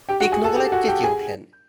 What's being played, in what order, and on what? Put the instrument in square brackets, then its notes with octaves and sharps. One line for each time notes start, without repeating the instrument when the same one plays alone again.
[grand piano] G4 G5
F#4 F#5
G#4 G#5
A4 A5
G4 G5
F#4 F#5
G4 G5
G#4 G#5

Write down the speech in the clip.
তীক্ষ্ণ গলায় চেঁচিয়ে উঠলেন,